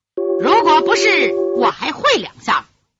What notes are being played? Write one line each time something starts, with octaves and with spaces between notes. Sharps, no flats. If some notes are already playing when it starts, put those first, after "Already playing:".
F4 G4 C#5